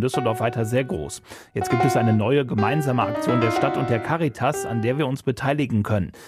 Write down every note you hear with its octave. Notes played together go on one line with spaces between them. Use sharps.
F#4
F#4
F4
F#4
G4
D4
D#4
E4
F4
F#4
G4